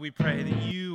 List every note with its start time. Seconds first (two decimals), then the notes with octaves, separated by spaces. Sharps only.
0.19 G2 D#3 G3 A#3
0.50 A2 A3 C4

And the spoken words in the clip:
we pray that you